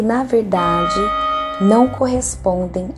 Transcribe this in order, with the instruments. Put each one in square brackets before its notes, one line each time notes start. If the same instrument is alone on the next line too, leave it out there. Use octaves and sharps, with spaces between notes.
[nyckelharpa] C#4 D#5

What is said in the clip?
na verdade não correspondem